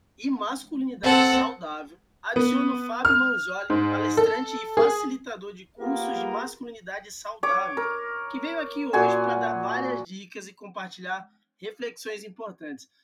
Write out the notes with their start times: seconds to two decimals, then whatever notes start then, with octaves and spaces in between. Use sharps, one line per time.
1.04 C4 A4 F#5
2.36 B3
3.05 F6
3.70 G#2
4.17 A4
4.77 G#4
5.79 A#3 B3 F4 G4 G#4 A#4
7.43 C#5 D6
7.77 A#4
8.93 A#2 F#4 G#5 C6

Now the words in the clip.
e masculinidade saudável, adiciono Fábio Manzoli, palestrante e facilitador de cursos de masculinidade saudável, que veio aqui hoje para dar várias dicas e compartilhar reflexões importantes.